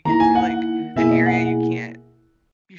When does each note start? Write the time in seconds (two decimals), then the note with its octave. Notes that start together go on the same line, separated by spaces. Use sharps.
0.05 D#3 A#3 E4 A#5
0.20 G#5
0.35 F#5
0.96 B2 A#3 E4 G#4 E5
1.11 D#5
1.26 F#5